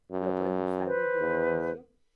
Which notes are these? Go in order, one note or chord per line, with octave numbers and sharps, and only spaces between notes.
F#2
B4 C5
E2